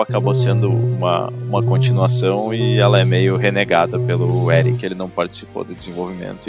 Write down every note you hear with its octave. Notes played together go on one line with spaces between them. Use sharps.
B2
C3
B2
A#2
A#2
B2
B2
A#2
B2
C3
B2
B2
A#2
B2
B2
B2
C3
B2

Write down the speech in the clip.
acabou sendo uma, uma continuação e ela é meio renegada pelo Eric, ele não participou do desenvolvimento